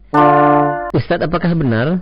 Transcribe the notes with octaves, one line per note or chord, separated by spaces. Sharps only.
D3 D4 F4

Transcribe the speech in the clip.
Ustadz apakah benar